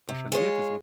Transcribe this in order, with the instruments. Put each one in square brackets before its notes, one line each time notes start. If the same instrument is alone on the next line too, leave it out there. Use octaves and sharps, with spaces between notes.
[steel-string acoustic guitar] C3
G#3 F4 C5 C#5